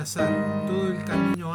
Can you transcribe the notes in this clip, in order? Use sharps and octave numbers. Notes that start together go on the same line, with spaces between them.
G#2 D#3 G3 D#5
G3 C#4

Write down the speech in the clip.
azar? Todo el camino